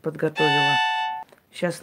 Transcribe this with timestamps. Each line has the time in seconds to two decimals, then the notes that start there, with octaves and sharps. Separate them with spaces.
0.36 F#5 A5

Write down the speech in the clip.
подготовила. Сейчас